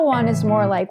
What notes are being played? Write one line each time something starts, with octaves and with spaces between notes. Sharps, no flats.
A2 C#3 E3 C#5 E5
A#2 A#3 E4